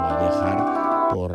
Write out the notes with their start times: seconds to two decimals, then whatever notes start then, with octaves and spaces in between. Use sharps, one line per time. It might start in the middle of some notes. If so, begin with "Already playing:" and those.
Already playing: C4 E4
0.10 D4
0.42 F#4
0.59 F#4
0.67 G4
0.75 E4
0.84 F#4
0.91 E4